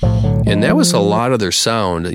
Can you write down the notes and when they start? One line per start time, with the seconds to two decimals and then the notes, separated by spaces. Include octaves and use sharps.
0.02 B1 A2 F3
0.24 D3 F#3
0.47 F3 G#3
0.69 F3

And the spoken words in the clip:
and that was a lot of their sound.